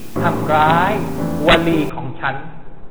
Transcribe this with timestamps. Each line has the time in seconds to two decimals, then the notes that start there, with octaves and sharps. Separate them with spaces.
0.16 A#1 A2 E3 G3 C#4
0.66 E2 C#3 G3 A#3
1.18 F2 E3 A3 D4
1.70 D3 G3